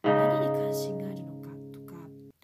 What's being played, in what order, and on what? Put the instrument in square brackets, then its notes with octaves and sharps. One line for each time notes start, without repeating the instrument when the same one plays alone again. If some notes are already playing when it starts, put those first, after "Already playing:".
[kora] G#2 C#3 D#4